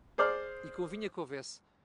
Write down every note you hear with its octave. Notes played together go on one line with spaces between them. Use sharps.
G#4 C5 D5 D6 F6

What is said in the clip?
E convinha que houvesse